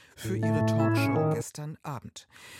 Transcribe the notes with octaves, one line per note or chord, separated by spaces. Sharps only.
A2
A3
A2
E4
C#4
D#3